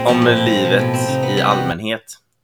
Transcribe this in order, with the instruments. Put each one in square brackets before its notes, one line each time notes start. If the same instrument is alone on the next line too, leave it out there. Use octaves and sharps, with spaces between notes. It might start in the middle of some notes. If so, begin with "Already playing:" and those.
Already playing: [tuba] A#2 [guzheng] G#3 C4
[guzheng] F3
A2
C4
G#3
[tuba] B2 [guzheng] F3
[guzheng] A2
C4
[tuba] C3 [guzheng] D#4
[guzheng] B3
G3
F#4